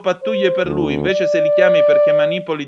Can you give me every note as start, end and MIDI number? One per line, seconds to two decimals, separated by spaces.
0.23 0.65 72
0.65 1.05 38
1.09 2.48 74